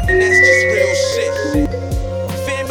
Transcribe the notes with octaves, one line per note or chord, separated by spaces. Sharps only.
F#4 A#6
B6
C5
C#7
C#5 C7
C#5
D4